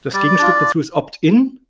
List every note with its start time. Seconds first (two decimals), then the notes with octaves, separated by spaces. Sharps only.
0.13 G3 D5
0.39 D4 F4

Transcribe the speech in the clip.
Das Gegenstück dazu ist Opt-in.